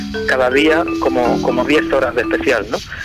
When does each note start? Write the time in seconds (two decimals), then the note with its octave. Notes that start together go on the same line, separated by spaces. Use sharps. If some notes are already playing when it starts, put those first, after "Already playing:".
Already playing: G#3 C#4
0.14 A4
0.51 G#4
0.70 E4
0.88 E4
1.06 E4
1.25 E3 G#3 D4 F#4
1.50 E4
1.74 E4
2.24 E4